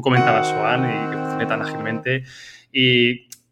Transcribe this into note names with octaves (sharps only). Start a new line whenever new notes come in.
D#3 C4 F#4 F#5